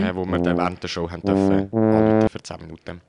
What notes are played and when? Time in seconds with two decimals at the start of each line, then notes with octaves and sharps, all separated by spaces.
0.29 F2
1.25 G2
1.74 A2